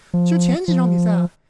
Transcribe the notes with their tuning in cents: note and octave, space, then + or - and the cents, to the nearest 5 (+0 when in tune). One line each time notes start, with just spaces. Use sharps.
F3 +5
F3 +0